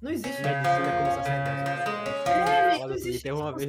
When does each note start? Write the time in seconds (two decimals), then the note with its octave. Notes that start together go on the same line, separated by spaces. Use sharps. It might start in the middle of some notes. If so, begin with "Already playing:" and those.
0.24 C#4
0.44 C#3
0.64 F3
0.84 A#3
1.05 C#4
1.25 C#3
1.46 F3
1.66 F3
1.86 G#3
2.06 C#4
2.26 F3
2.46 F3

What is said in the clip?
Não existe. Medicina como sacerdócio, aquela parada que todo É, mundo fala não existe Twitter uma vez